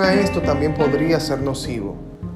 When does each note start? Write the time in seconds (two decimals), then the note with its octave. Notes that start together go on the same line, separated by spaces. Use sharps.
0.04 F2 D4
0.12 C4
0.20 F1 D4
0.43 F1 C4
0.65 D3
0.80 A#3
0.84 C4 D#4